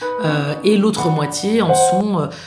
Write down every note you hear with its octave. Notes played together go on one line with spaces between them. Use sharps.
D#4 B4 B5
C#4 D#4 F4
D4 F#5 B5
D4
C5 F#5